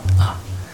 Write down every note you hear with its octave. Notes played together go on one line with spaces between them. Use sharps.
F#2